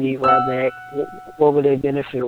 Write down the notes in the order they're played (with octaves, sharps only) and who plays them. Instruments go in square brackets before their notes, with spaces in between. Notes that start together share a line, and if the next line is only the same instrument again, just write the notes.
[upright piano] F#5 E6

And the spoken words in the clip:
need Ryback. Wh- What would they benefit